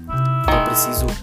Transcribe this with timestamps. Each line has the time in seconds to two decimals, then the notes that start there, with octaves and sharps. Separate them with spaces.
0.09 C3 D#4 E4
0.48 B2 D#3 G#3